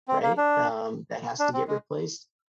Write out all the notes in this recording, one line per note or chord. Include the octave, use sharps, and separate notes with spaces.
C4
A#3
D4
D4
C4
G#3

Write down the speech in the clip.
right? Um, that has to get replaced.